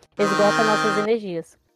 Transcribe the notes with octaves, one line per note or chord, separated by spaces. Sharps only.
D#3 C4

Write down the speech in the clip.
esgota nossas energias.